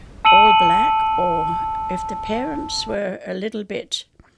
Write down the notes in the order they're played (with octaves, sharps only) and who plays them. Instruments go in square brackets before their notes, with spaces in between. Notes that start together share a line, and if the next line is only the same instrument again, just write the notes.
[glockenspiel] A5 E6 C#7 D#7 F#7